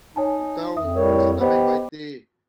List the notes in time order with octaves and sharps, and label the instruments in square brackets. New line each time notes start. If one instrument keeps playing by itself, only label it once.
[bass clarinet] D#4 [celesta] C#5 G#5 A5
[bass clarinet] F2 [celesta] E5 D#6
[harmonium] A2 G3 C#5 [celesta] A#4
[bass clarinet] B3 [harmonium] G4 [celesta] B4 C5 D#5